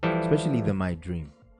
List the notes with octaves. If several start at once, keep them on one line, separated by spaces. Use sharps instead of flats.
E3 F3 G3 E4 A4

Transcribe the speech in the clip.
especially the My Dream.